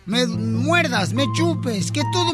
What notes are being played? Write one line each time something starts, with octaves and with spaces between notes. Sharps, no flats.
F3
A2
F3
F3
A2
A2 C6
F3
F3
A2
A2 A#5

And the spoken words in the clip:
Me muerdas, me chupes, que todo